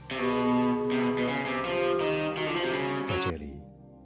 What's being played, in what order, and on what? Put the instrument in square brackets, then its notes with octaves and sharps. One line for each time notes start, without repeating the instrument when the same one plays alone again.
[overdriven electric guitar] C3
[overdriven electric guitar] B2 [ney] G4
[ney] G#4
G#4
G#4
[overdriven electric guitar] C3
B2
B2
C#3
C3
[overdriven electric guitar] F3 [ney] G4
[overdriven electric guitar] D#3
[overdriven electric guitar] D#3 [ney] F#4
[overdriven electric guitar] D3
[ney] F4
[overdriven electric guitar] F3
[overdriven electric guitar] C3 [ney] F#4
[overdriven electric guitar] C#3
F#3